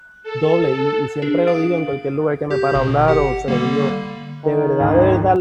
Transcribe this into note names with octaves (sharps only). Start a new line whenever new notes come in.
A4
D4 G#4 A#4
F5 D#6 A6 D7
G4 G6
G1 B2
G4 F#5
D3 G3 A#3
D#3
G#1 D2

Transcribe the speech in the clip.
doble y, siempre lo digo en cualquier lugar que me paro a hablar o se lo digo de verdad, de verdad,